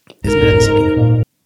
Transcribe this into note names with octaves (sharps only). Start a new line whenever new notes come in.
G#2 A#4
G#2
F#2
G#2
A#2